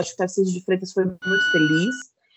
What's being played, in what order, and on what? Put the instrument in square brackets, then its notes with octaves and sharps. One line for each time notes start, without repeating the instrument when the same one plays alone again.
[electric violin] F#6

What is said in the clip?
acho que o Tarcísio de Freitas foi muito feliz.